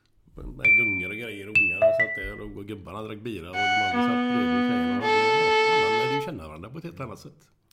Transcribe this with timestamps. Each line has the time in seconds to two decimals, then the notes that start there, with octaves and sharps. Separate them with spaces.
0.65 D7
1.55 E7
1.82 E5
2.00 B6
3.55 F#5
3.94 B3
5.02 A4